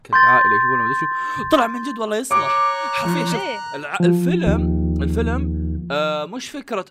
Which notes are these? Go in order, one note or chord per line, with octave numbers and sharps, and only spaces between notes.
C6 G6 A6
C#5 A#5 D6 F#6
F3
D#2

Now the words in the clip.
كالعائلة يشوفونه ما أدري شو. طلع من جد والله يصلح. حرفيا شوف الع... الفيلم الفيلم آه مش فكرة